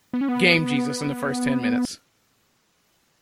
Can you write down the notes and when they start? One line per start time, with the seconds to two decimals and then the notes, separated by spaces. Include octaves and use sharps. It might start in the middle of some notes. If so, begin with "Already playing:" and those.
0.13 B3
0.21 C#4
0.28 B3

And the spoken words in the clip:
game Jesus in the first 10 minutes.